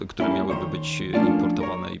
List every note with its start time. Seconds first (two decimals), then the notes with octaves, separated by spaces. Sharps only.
0.20 G3 A#3 C#4 E4
0.50 D#3 C5 C#5
1.14 F3 A3 A#3 C#4 D4 F4
1.61 A#4 C#5